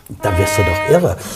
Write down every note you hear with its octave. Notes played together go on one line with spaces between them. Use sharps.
D#4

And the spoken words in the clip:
da wirst du doch irre.